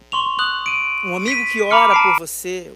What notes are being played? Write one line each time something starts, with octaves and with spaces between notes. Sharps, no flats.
C6 C#6 F7
D#6 F#6 F#7
D7 D#7
B6 D#7
A#5 B5 D6 F6 C#7
A5 C7 D7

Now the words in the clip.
um amigo que ora por você,